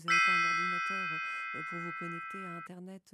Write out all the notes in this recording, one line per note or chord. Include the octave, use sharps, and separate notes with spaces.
E6 F#6 G6 B6 C7 D#7